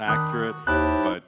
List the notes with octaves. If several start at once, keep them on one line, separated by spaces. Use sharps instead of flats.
D#3 D4 B5 D#6 F#6
F#4
D#2 D#4 E4 G4 C5 C#5 A5 F#6